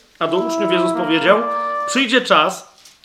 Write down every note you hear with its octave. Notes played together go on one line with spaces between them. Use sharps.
E4
A#3
D5